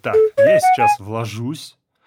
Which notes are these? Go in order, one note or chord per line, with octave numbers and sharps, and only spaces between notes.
A4
C#5
D#5
F#5
G#5